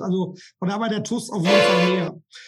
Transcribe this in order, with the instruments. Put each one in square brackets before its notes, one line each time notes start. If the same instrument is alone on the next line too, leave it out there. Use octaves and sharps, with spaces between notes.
[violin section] F4 A4 B4 C#5 D5